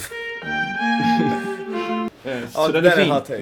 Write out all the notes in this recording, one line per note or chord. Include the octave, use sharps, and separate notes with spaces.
A#4
G5
A#3 G#5
G4
A3 F4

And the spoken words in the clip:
Ehm, eh, Ja, så det den är är fin.